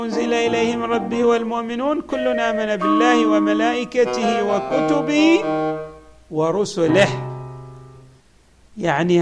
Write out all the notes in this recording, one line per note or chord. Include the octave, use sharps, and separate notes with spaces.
D4 D#4 F4 F#4 A#4 C5
F#2 A2 F3 F4 A4
A#3 C4 D#4 F4 F#4
A#4 C5 C#5
D#5
D#4 D#5 C#6 D#6
B2
A#3
C3
D#3
G3
D#3
C3 F#4 G#4 D#5 B5 A#6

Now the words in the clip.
أنزل إليه من ربه والمؤمنون كل آمن بالله وملائكته وكتبه ورسله. يعني